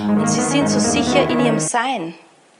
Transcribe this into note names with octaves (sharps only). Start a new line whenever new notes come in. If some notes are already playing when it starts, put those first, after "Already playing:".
Already playing: G#2
G#3
D#3
A#3
D#3 B3
C#4
G#2 D#4
G#3
E2 A#3
A#3
D#3 B3
F#4
E4
D#3 E4
C#4
D#4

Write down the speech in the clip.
und sie sind so sicher in ihrem Sein.